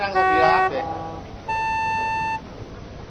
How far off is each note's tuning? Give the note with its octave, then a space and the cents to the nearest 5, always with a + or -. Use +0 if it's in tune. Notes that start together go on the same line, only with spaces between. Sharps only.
F#4 +30
E3 -25
A5 +20